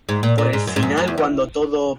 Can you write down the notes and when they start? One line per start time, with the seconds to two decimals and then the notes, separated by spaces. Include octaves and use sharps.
0.09 G#2
0.23 A#2
0.38 A#2
0.53 G#2
0.67 F#2
0.76 G#2
0.83 F#2
0.98 F#2
1.08 E2
1.18 E2